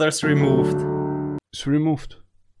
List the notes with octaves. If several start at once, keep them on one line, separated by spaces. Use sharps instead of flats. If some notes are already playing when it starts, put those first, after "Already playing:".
D3 F#3 A3
C#2
F#3 A3
D4